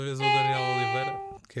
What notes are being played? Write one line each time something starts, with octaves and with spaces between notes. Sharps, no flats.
G#4
G4